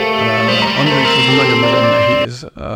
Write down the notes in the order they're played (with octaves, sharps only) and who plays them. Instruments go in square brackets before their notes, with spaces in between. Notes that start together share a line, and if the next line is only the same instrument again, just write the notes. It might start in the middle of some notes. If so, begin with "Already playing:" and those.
Already playing: [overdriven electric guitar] A3 [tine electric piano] G4 A4 A#4 C5 F5
[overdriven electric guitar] G3 [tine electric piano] C5
[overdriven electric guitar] G3 [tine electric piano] A#5
[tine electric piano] A#5
[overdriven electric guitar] A3 [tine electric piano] A#4
[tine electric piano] C5
[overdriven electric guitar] C4 [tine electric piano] A#4
[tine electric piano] G4
A4
D5
C5
D5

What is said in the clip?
Androidhoz nagyon-nagyon nehéz